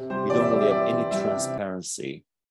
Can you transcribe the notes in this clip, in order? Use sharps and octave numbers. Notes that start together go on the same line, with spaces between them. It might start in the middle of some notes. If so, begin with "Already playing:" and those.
Already playing: C3
G3 C5
E3 D5
E5
G3 D5
E5
G3 D5
E3
G3 E5
C3